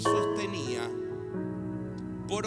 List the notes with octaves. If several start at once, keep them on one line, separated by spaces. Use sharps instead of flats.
E4 G#4 C#5 D#5 C6 C#6